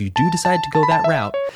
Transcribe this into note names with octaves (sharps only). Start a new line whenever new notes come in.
A5
A5
A5
B5
A5
E5
C#5